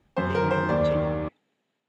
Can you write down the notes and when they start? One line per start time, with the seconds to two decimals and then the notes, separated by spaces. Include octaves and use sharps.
0.17 F#2 C5
0.35 A#4
0.43 D#3
0.51 C5
0.69 D#2 D5
0.95 D#3